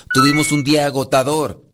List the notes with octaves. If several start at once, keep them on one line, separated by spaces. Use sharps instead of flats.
F#6
E6
B6
C#7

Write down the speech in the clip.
Tuvimos un día agotador.